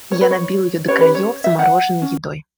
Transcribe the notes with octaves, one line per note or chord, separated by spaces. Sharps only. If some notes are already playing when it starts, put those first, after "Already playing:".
C#5
B4
C#5
C#4 G4 B4 C#5
B4
C#5
E5
F#5
C#4